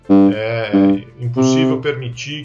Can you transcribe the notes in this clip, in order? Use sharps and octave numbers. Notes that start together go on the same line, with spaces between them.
G2
G2
C3